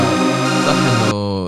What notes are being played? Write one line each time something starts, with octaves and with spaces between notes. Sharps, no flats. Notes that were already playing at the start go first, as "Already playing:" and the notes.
Already playing: C3 F#3 C4 D#4 D#6
F6